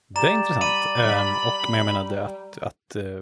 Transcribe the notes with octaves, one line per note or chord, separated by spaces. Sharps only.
G4 D5 A#5 E7
G3 B5 D#7